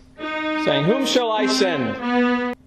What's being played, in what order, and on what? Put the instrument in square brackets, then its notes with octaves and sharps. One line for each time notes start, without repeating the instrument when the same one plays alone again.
[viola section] D#4
C4
B3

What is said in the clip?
saying, Whom shall I send?